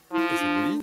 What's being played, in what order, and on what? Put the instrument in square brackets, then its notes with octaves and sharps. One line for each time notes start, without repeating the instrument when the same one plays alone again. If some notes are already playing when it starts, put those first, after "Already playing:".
[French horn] F3 [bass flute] E4
[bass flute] E4
D4